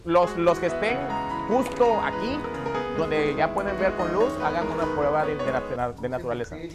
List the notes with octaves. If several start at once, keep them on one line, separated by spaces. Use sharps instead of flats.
G#4
G#3 F#4
E3 F#4
B3 E5
C#3 F#5
G#3 A#5
E3 B5
B3 B5
C#3
A#5
G#3
E3 B4
B3
A#4
C#3
A#4
B3 G#4
G#3
D#3
D#3 E4
B3
F#4
G#3
D#3 D#5
D#3 C#5
B3 B4
G#3 A#4
D#3 B4
D#3 B4
B3 C#5
C#5
G#3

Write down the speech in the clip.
Los, los que estén justo aquí, donde ya pueden ver con luz, hagan una prueba de, de de naturaleza.